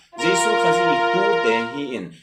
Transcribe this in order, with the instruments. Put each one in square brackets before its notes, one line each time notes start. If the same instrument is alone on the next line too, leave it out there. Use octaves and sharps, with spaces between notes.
[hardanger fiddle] F4 [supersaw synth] A#4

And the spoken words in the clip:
jesu khazi tu te hi in